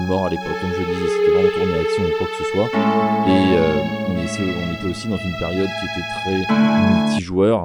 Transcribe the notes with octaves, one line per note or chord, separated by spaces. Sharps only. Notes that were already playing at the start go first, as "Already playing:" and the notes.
Already playing: F#3 C#4 G#5
A4
G#4
A4
A2 G#3 C#4 E4
C#5
E5
E5
G#5
G#5
D3 A3 E4 G#5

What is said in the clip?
mort à l'époque. Comme je disais, c'était vraiment tourné action ou quoi que ce soit. Et euh, on, on, était aussi dans une période qui était très multijoueur.